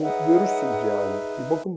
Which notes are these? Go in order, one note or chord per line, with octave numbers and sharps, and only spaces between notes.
D#4 G#4 B4 C#5 D#5 E5 F#5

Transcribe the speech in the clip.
bu, görürsünüz yani. Bir bakın